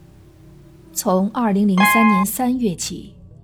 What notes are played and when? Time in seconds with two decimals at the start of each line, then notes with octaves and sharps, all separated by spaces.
1.77 C6
1.80 G#5
1.83 C7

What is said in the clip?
从二零零三年三月起。